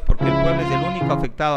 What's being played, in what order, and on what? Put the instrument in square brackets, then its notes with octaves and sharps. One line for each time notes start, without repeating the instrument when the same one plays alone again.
[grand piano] C#2 C#3 F3 [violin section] E4
[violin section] F4
[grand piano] C#3 E3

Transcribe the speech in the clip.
Porque el pueblo es el único afectado.